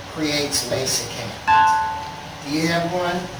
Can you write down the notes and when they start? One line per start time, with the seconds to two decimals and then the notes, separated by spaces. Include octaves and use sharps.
1.48 A5 C6 F#6 G#6 A6